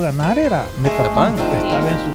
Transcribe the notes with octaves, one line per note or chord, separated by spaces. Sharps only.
B4
C5
G#3 A3 G#4
D#3 F3 C4 D4
G#3 A#3
G4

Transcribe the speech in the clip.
ganar era Metapan. Estaba en su